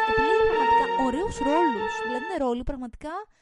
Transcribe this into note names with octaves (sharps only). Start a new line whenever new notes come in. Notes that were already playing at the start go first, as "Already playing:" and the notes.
Already playing: A4 A5
F#3 C4 A#4 A#5
A#4 A#5
A4 A5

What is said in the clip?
Επιλέγει πραγματικά ωραίους ρόλους. Δηλαδή είναι ρόλοι πραγματικά